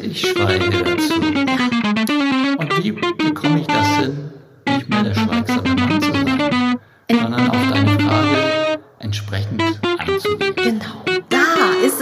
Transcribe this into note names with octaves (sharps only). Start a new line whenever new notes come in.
F#4
F4
F#4
F4
F4
F4
D#4
E4
D#4
C#4
C4
B3
A#3
G#3
A3
D4
C#4
C4
C#4
G4
F4
D#4
D4
D4
C#4
G#3
A3
A#3
B3
C4
B3
D#4
D4
C#4
C4
D4
B3
A#3
B3
B3
C4
C#4
D4
D4
D#4
D4
D#4
E4
F4
G4
G#4
G4
F#4
F#4
F4
F#4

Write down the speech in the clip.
Ich schweige dazu. ja. Und wie bekomme ich das hin, nicht mehr der schweigsame Mann zu sein, In- sondern auf deine Frage entsprechend einzugehen? Genau, und da ist